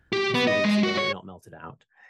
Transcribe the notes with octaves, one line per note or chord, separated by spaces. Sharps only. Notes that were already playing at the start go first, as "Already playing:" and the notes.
G4
B3
D#5
G#3
F#4
C#5